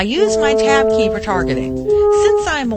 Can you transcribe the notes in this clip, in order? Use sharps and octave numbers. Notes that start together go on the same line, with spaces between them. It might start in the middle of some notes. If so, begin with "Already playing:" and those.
A3
C3
G#4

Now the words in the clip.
use my tab key for targeting. Since I am a